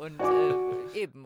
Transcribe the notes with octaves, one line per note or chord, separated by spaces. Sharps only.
F#4 D5 G#5 D6